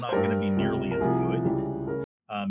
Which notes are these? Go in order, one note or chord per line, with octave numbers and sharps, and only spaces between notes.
C5
G2 G3 A#4
C#2 C3 G3
A#4
C2 C3 F3 G#4
C#2 C#3 E3 G3
C#3 A#4